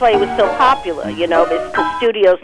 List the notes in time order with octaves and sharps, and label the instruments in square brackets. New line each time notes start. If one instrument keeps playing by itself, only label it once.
[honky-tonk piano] D2 A#3 G4 F#5
A#4 C#5 D5 F5 A5
G#5
G#2
F#4 D5 D#5 F5
G#5 B5 E6 G6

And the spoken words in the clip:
why he was so popular, you know, because studios